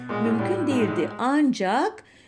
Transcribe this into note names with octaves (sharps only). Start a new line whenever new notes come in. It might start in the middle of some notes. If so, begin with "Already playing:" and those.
Already playing: B2
A#2 G#3
A2
A2 G3
G#2 G#3
A2
A2